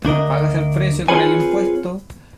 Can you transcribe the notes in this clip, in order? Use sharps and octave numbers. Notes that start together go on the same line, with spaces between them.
D2 D4 A#4 D#5
C4 F4 G#4 B4 C#5 G#5